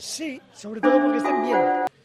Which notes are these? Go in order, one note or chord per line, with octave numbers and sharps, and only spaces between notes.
D4 A4 C5 E5 D6 E6
F4 F#4 A4 E5 G#5 D#6
F4 G4 B4 C5 D5 F#5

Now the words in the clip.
Sí, sobre todo porque estén bien.